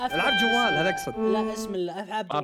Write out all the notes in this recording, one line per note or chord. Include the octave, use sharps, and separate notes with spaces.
G5
A3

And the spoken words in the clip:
ألعاب جوال. هذا أقصد. لا اسم الله ألعاب جوال.